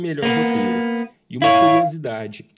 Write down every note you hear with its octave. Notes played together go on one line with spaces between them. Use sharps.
A#3 B3
E4 C#5 F5